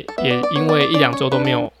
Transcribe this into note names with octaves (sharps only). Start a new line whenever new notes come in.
A4
B3 E5
D5
D5
B3 C#5
D5
D5
C#4 D5
C#5
D4 B4
A4